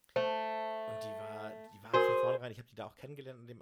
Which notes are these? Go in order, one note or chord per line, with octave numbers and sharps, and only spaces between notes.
A3 C5
F#4 G#4 A#4 C5